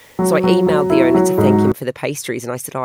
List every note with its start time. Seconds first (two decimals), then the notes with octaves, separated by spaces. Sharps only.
0.19 F#3
0.44 F#3
0.67 F#3
0.90 E4
1.14 F#3
1.38 G#2